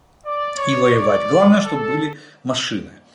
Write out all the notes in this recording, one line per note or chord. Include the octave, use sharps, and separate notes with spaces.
D5
C#5
D5
A4